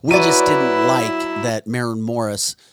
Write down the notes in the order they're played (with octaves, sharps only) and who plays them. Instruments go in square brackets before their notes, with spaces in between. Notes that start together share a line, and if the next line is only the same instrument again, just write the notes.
[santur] F#3 [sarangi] E4 [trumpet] B4 [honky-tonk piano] D5 D#7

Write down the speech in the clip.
We just didn't like that Maren Morris